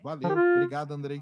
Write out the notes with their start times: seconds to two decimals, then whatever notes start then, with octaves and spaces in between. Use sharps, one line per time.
0.24 F3
0.29 G4
0.35 F4